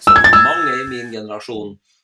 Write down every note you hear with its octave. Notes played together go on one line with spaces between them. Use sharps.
E6
G#6
A6
E6